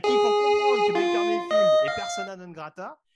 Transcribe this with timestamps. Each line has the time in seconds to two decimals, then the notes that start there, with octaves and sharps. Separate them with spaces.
0.04 G#4
0.95 F4
1.51 D#5
1.88 F5